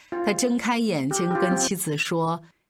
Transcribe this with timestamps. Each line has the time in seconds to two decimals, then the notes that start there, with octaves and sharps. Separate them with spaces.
0.12 F4
1.11 G4
1.30 G4
1.35 F4
1.51 C4